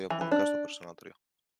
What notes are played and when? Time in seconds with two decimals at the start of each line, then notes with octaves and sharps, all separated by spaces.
0.10 E3
0.21 E3
0.31 D4